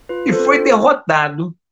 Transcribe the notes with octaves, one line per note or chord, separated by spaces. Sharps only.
F4 B4
A4 C5
C4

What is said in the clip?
e foi derrotado